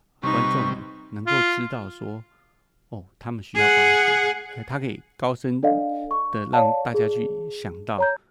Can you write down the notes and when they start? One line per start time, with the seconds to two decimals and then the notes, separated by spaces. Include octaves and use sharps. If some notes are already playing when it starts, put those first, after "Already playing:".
0.23 C3 G3 D#4 B4 C#6
1.27 F4
3.55 G#4 F#5
5.63 D4 A4 D5 D#5 F5
6.11 C#6
6.53 C#5 D5 F5 A5
6.94 G#4
7.98 C#5 A#5 G6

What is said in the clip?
观众们能够知道说，哦，他们需要帮助。呃，他可以高声的让大家去想到，